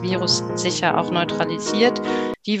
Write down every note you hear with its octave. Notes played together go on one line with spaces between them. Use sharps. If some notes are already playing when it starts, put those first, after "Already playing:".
Already playing: A#2
F3 G#3
A#2
F3 G#3
D#3
G#3 B3 D#4 G#4
D#3
G#3 B3 D#4 G#4
G#3
B3 D#4 F#4 A#4
G#3
B3 D#4 F#4 A#4